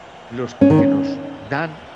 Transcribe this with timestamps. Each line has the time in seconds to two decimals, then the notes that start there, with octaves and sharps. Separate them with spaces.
0.61 C#4
0.70 D#3
0.79 C#4